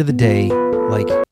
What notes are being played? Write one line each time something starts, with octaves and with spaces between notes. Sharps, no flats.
B3
F4
B4
A4
C#5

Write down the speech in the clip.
of the day like